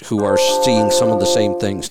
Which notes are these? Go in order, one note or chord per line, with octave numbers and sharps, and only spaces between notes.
G3 D4 G4 C5
F3 D4 G4
F3 D4 G4
F3 D4 G4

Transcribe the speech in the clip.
who are seeing some of the same things